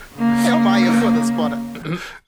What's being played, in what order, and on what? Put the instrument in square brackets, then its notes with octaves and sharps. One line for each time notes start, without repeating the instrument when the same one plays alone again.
[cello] C#3 A#3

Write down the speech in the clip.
É o Maia, foda-se, bora.